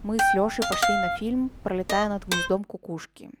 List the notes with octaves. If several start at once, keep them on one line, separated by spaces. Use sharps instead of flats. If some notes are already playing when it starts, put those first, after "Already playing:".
G5
F5
D#5
F5
D#5
C5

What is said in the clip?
Мы с Лешей пошли на фильм «Пролетая над гнездом кукушки».